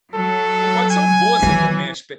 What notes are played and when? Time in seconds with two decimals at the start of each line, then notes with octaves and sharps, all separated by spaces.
0.14 F#3 A4
0.90 G#5
1.43 D#3 E3 F#3